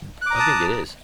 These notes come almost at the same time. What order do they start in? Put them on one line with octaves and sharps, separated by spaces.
F#6 D6 A#5 D#6 A5